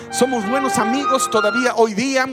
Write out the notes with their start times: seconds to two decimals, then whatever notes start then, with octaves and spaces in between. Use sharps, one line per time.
0.11 G5
0.41 G4
1.02 D#6
1.34 F6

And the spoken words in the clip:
Somos buenos amigos todavía hoy día.